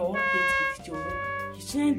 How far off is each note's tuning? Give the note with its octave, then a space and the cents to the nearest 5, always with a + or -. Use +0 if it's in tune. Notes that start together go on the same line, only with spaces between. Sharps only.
C#5 -35
C#5 +15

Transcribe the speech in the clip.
уур хийц гэдэг чи өөрөө хичнээн